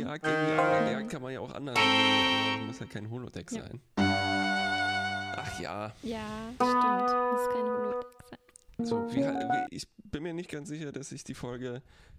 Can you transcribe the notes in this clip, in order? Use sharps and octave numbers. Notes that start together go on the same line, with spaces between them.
D#3 G6
C5 F5 G5
C4 A4 G5 A#5 C#6 E6
G2 F#5
B3
A#3
A#4
C#4
F#5
F#5